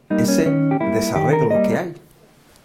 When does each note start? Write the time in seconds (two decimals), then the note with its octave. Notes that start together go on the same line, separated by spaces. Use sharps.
0.10 G3 A#3 D#4
0.28 C#4
0.46 D#3 C#4
0.71 G4
0.81 G3 A#3 E4
1.15 D#3 G4
1.33 A#4
1.50 G3 A#3 D#5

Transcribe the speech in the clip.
ese desarreglo que hay.